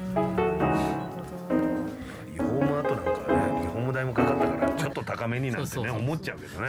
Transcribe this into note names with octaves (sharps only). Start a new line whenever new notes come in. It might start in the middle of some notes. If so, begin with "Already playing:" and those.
E4 G#4
F#4 A4
C#2 C#3 E3 D#4 F#4
E2 D#3 C4 D#4
E2 D#3 C#4
C#4
G#4 C5
G#4 C5
E2 C#3 E3 G#4 C5
E2 C#3 E3 F#4 A4
E4 G#4
C#4 E4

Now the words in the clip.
うーん。なるほどリフォーム後なんかはねリフォーム代もかかったからちょっと高めになんてね 思っちゃうけどね。